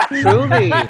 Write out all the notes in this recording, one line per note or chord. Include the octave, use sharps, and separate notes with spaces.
C#4
A2
B2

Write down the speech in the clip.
Truly,